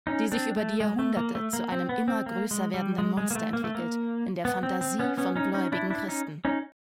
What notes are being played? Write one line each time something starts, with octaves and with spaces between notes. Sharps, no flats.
C#4 D#4
C4 D4
A3
G#3
A3
A#3
A3
A#3
C4
B3
C4
A#3
G#3
G3
G#3
G#3
A#3
A3
A#3
A3
A#3
B3
C4
C4
B3 C#4
B3 C#4
C#4 D#4
C#4 D#4
D4 E4
D4 E4
C#4 D#4
C#4 D#4